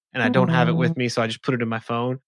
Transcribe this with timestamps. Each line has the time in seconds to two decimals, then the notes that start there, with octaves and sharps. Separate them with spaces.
0.24 B3
0.36 F#3
0.48 E3